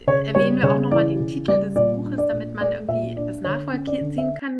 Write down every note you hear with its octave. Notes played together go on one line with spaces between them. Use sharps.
C#3 C#5
G3 C#5
C#3 C#5
E3 D5
C#3
G3 D5
A#2 D5
D4
D5
A#2
A3 D5
A#2 E5
D4 D5
D3 C#5
C#4
D5
D3
E5